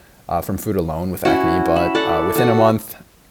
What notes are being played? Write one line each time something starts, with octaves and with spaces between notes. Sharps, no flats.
C#4 E4 F#4
E5 B5
A4 D5 E5 F#5
F#4 A4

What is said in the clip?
uh, from food alone with acne. But uh, within a month,